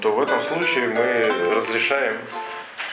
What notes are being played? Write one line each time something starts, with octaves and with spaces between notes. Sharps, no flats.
D4 G#4 B4
A3 B4
D4 G#4
D5
C4 C5
F4 A4
C4
F4 A4